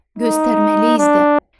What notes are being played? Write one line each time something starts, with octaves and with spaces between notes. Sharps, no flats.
D#4
D4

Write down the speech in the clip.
göstermeliyiz de.